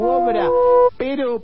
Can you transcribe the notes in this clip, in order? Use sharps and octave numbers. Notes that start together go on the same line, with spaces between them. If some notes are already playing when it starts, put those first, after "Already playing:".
Already playing: F4
B4